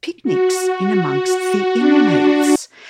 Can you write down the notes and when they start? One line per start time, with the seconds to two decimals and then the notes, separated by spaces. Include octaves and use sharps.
0.24 F#4
0.75 F#4
1.27 F#4
1.78 D4